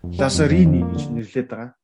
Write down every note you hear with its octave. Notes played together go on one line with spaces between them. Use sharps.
F2
G3
F2
F2
F2
A#3
D3